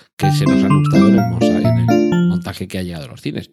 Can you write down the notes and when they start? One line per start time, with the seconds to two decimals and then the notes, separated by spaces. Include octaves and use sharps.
0.23 D3 G5
0.46 G3 C4 E4 C6
0.70 D3 C6
0.86 E6
0.94 G3 C4 E4
1.01 D6
1.17 A#2 F5
1.41 A3 D4 F4 D5
1.64 A#2 E5
1.88 A3 D4 F4 F5
2.12 F3 A5